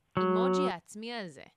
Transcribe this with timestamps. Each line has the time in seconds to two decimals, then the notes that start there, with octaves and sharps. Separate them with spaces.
0.17 F#3